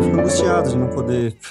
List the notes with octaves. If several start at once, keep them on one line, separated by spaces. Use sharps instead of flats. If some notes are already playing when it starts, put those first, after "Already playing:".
Already playing: F2 D3 F3 B3 A4
D5
C#5
B4
A4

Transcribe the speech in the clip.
Eu fico angustiado de não poder.